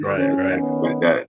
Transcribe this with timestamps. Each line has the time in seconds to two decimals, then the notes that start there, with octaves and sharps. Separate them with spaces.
0.17 C#4
0.57 D#3 B3 C#4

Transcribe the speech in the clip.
know, right, that, right. that, that